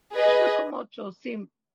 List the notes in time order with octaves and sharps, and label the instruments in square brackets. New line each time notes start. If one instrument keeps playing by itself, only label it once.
[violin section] G#4 B4 D#5